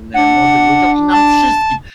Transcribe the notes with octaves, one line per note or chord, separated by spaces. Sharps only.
D4 F#5
A5